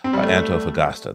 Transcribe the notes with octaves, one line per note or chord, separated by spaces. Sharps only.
C4
G3
A3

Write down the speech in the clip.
uh, Antofagasta?